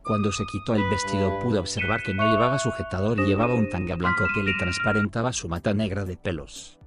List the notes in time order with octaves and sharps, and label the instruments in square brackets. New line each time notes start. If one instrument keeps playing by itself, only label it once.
[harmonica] D#6
[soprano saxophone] B4
[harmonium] G2
[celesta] F#6 B6 C#7 D#7 E7 G7
E5 C#6 F#6 C#7 F7
D4 G4 C5 D#6 A#6 E7
D#7
C6 D6 F6 B6
D#7 E7
F6 A#6 D7 E7 F7
F6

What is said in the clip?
Cuando se quitó el vestido pude observar que no llevaba sujetador y llevaba un tanga blanco que le transparentaba su mata negra de pelos.